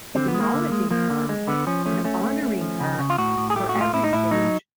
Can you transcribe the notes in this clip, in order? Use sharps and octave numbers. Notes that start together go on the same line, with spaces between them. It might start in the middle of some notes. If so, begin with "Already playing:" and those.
D3 C4
B3
G#3
A#3
D3
G#3
F3 A#3
D3
G#3
D3 B3
F3 C#4
A3 C#4
A3 C#4
A3
A3
F3
C#3
C#3
F4
A2 F#4
A2
G#4
A3 G4
F#4
A2
F4
A2 E4
D#4
A2 E4
F#3 D#4